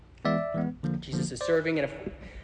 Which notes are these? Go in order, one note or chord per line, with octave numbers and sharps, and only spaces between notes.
E3 G#3 B3 D5 E5
E3 G#3 B3
D3 F3 A#3
D3 F3 A#3
C5 D5